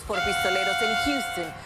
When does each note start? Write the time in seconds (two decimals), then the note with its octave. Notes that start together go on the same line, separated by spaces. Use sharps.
0.14 F5 F#5